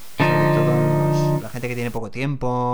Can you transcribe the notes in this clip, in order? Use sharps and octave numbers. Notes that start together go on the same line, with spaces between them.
D3 F3 D#4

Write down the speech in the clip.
sobre todo en los, la gente que tiene poco tiempo